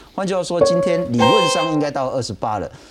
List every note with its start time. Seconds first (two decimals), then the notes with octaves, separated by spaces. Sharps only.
0.61 C#5
1.19 B4 C5 G5 A#5